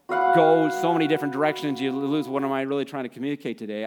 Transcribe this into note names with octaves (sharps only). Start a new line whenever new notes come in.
F#4 B4 F5 F#5